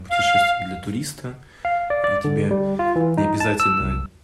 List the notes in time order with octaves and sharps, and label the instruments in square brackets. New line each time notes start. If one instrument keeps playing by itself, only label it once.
[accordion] F5
[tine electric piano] F5
D5
D5
D3
G3
F4
E3
D#4
A5
E6
C2